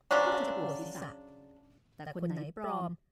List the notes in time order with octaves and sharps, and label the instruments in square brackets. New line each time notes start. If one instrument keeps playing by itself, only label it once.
[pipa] C#3 F3 F#3 D4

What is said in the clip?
ก็จะปวดศีรษะแต่คนไหนปลอม